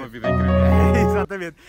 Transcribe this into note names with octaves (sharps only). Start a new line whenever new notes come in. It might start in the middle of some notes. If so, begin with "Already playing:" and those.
E2 B2 F#3 D#5
C#5
G#4